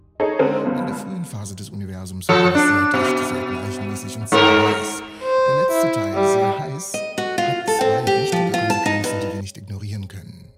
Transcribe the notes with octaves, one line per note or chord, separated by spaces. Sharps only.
D#4 G#4 A4 C#5 D#5
D3 G#3 C4 C#4 A#4
C#2 G2 B2
F3 A4
D4
B2
G#2 A#4
C5
E4
G3
D#5
F#4
F4
A4
C4
G4
F3
F4
A5
D#4
G2